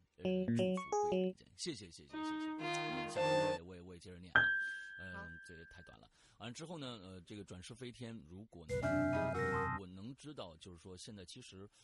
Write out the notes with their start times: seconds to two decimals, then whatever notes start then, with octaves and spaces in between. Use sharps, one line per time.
0.25 F#3
0.48 A#2
0.59 F#3
0.77 C#6
0.92 G#4
1.12 F#3
2.10 D#4
2.62 D#3 F4
3.17 D#3 D4 C5 A5
4.35 G6 G#6
8.70 F#1 B1 B4 C7
8.83 E1 F#2 C3 D4 E5 G#5 F6 G6
9.13 G3 D#4 G#4 D#7
9.35 F#4 A#4 E6 A#6
9.52 A5 C6 D#6